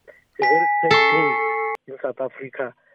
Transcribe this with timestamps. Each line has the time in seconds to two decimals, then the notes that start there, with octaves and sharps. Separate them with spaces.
0.42 G#5 B6
0.91 A4 C#6 C7 C#7